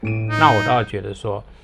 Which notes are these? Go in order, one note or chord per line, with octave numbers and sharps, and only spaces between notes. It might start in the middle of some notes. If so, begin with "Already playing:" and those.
A2 D7 D#7
D#4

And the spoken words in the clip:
那我倒觉得说，